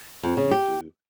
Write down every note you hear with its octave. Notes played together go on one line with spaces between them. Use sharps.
F2
C#3
G4